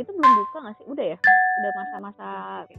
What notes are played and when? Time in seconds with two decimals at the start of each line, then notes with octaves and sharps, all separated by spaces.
0.23 C6
1.24 F#5 G#6 A6